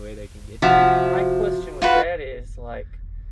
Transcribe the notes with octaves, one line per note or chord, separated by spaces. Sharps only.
C3 F3 F#4 E5
F4 F#4 B4